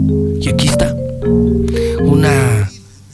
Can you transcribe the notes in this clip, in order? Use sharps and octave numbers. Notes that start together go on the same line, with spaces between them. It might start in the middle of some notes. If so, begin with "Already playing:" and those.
Already playing: F2 D#3 G#3 C4
G#4
C3 F3 A#3 C5
D5
C5
D2 C3 F3 A#3 G#4
G4
A#4
G#2 F3 C4 G#4
G#4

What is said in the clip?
Y aquí está. Una